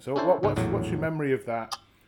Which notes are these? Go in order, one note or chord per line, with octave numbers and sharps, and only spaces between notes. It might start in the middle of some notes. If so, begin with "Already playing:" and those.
C#4 D4 E4 A4 C5
C#2 G#2 B3
A#1 E2 A2 F#3